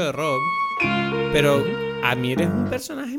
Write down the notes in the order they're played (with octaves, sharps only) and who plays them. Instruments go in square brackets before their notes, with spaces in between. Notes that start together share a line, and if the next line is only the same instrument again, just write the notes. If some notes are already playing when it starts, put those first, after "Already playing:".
[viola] C#6
[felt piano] C#2 D7 D#7 [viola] F4
[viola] A#4
[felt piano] G1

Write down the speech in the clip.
de Rob, pero Amir es un personaje